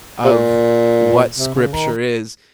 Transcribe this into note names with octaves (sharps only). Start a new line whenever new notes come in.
C3
A#2
C3
C#3
D#3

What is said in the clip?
of what scripture is